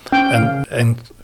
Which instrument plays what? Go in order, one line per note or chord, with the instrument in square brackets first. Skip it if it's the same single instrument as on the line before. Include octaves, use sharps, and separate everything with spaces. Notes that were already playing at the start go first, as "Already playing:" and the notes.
[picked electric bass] C#4 [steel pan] G5
[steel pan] F5
[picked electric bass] C#3